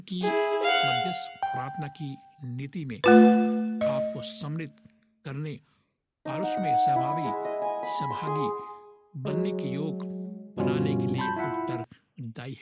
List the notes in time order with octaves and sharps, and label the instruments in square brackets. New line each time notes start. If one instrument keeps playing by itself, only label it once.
[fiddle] E4 G#4
F5 F#5
[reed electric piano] G5
[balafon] A3 F4 B4
D#5
[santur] D#4
F#5
F#5
E4
E4
G#3
D#5
G#5
B5
C6
G#4
[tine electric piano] F#3 G#3
G2 B2 F3 G3 C#4 F4
A5 B5 C6 G6
E4 F4 E5 F#5